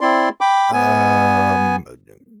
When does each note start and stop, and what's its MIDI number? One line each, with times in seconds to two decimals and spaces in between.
0.01 0.29 60
0.01 0.29 64
0.01 0.29 74
0.01 0.29 84
0.41 0.71 79
0.41 0.71 83
0.41 0.71 86
0.73 1.76 59
0.73 1.76 80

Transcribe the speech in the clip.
Ähm,